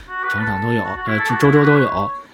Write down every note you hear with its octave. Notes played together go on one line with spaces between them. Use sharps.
F#4
B4
A4
F#4
F#4
E4
A4
F#4
E4
F#4
B4
C#5